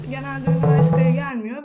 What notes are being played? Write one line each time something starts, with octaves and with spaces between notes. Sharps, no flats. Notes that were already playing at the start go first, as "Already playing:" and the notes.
Already playing: D3
E3
D3
E3
E3